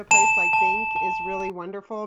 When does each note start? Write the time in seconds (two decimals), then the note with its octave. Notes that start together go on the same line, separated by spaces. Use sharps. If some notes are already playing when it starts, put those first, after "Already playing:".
0.11 A5 E7
0.53 A5
0.96 A5